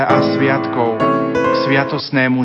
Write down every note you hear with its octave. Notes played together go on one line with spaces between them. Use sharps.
A2 E3 G#3 C4 D5
C3 E3 A3 C#4 C#5
B4
C5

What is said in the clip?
a sviatkov, k sviatosnému